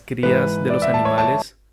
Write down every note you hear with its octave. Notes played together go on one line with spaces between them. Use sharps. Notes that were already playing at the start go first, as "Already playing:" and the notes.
G#2 E3 B4
D5
E5
A5
C#5
A5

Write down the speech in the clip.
crías de los animales